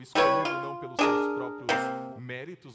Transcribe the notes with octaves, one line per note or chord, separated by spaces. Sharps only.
G3 E4 B4 C#5
F4
D4 G#4 A#4
C3 A#3